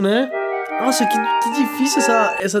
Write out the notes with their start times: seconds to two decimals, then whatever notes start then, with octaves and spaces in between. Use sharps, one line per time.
0.09 D#5
0.30 G4 A#4 E5
0.50 F#5
0.69 D#4 G5
0.96 G#5
1.09 G4 A#4
1.23 A#5
1.49 D4 A5
1.89 G4 A#4 C#5